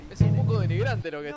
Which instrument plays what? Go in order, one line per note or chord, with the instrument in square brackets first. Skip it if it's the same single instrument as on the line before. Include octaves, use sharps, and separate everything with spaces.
[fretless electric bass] A2 D3 E3 G#3